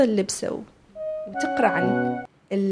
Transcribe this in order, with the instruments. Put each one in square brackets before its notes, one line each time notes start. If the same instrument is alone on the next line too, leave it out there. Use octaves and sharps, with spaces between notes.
[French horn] D#5
[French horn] C#4 [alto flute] F#5
[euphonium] B2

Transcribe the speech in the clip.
اللبسة وتقرأ عن